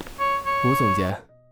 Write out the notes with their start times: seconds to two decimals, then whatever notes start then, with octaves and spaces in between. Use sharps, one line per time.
0.20 C#5
0.46 C#5